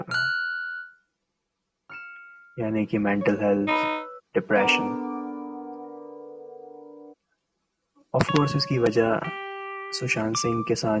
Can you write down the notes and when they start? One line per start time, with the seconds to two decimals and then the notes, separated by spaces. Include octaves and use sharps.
0.11 F6 F#6
1.89 F6 C#7 E7
3.21 C#5
3.68 D#4 B4 B5 E6
4.55 D3 B3 A#4 D6
8.29 C#5
9.24 G4
10.35 D6